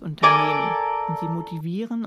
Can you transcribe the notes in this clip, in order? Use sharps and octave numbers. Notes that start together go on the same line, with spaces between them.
A4 A#4 D5 G#5